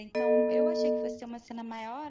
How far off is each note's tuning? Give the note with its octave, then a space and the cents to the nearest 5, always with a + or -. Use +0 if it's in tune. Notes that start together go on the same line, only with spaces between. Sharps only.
B3 -35 A4 +10 D#5 -30